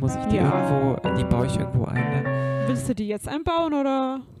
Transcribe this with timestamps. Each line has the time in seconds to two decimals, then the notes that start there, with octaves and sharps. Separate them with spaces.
0.08 C4 D#4
0.52 C#4 D#4 F4 C#5 A#5
1.04 F1 F#3 G3 B4 F7
1.96 D3 A3 B3 A6 A#6 D7
2.25 C3 C#5 A6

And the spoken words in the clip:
muss ich die Ja. irgendwo, die baue ich irgendwo ein dann. Willst du die jetzt einbauen oder?